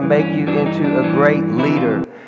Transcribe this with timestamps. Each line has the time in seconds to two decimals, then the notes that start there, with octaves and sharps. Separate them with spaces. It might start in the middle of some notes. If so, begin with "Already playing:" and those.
Already playing: G2 E3
0.19 C#4
0.47 G2 E3 D4
0.66 D#4
0.84 D4
1.02 G2 E3
1.58 F2 C3 E3 E4
1.77 F4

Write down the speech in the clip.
make you into a great leader.